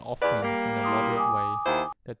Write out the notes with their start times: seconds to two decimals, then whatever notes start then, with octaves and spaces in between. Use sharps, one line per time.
0.21 E2 B4 D5
0.42 G3 A#3
0.84 E4 C6 D#6
1.17 G#5 D6 D#6
1.64 D#2 E4 C5